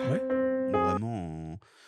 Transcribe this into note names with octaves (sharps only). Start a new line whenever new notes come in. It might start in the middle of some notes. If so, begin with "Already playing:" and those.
Already playing: C4
C4
G#4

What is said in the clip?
Ouais. Vraiment, en-